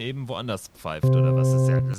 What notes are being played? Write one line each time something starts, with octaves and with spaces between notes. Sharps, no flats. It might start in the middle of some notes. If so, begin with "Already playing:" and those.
C3